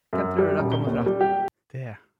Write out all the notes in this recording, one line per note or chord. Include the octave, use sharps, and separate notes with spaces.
F#2
G3
D#1
G7
D#2
G3
G4